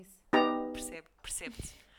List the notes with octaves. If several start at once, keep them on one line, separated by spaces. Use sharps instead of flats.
B3 D#4 G4 A#5